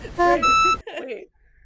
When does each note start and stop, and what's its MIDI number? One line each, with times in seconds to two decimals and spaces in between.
0.19 0.34 65
0.43 0.73 88